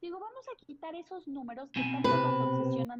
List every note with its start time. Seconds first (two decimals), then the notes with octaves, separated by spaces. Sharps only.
1.76 B2 C4 G#5
2.04 C3 B4